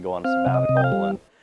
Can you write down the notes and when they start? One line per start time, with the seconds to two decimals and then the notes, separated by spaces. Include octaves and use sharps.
0.24 C4 F5
0.46 C3
0.54 D#5
0.69 C3
0.77 G5
0.84 F5
0.92 G3